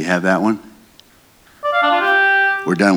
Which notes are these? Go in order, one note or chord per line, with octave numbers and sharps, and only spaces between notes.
D5
F5
D4
F4
G4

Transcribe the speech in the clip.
you have that one? We're done